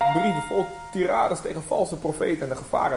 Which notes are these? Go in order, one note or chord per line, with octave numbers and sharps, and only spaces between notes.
F5 A#5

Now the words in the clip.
brieven vol tirades tegen valse profeten en de gevaren